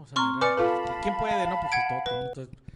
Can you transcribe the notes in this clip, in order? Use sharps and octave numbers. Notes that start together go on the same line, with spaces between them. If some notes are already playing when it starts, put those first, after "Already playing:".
C4 A#5 C6 C#6 F6
B4 D5 G#5 D6 F6 C#7
F4 A4 B4 F5 A5 B5
F#5 G#6 D7
B4